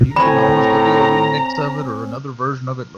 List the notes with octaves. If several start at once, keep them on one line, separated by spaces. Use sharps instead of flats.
A2 C4 C#5 G#5 A#5 B5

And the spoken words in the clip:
You can always go do a remix of it or another version of it, a